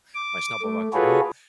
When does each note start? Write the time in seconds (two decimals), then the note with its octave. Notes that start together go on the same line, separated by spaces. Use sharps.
0.15 D6
0.62 A3
0.93 F4 F#4 G#4 A4 B4 C#5